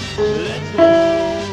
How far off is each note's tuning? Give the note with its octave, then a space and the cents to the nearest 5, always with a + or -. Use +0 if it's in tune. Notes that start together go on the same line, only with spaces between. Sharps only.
G#3 +30
E4 +15